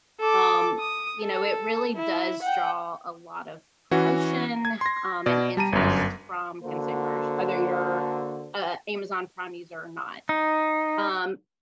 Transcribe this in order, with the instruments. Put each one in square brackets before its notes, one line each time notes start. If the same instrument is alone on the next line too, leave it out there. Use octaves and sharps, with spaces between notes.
[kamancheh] A4 D6
D#6
A4
E4
F#5 G5
[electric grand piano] E3 C#4 F#4
G#6
C6 A#6
B2 D5
G3 A5 A#5 D#7
G1 F#2
[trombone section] D3 A#3 F#4 A4 C5
[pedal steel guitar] D#4